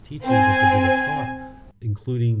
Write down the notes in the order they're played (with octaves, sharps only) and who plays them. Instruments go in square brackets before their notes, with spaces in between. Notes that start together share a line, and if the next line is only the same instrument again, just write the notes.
[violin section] C4 G#5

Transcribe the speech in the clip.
teachings that the Buddha taught including